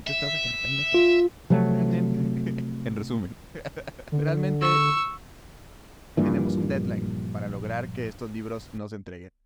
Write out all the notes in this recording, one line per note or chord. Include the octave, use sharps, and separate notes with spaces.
E5
F4
C3 F3 F#3 A3
D3
C#6 E6
A#1 G2 A#2 E3